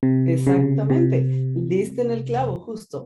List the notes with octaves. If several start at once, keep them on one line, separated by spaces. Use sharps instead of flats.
C3
C#3
C3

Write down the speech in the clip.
Exactamente, diste en el clavo justo.